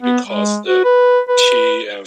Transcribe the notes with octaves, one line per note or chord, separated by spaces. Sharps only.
B3
G#3
F#4
B4
B4